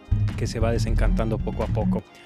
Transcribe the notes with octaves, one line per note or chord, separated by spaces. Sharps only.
G#2
D#1
C#3
G2
A2
E1
F#3
C3
F#3
D1
A2
F#3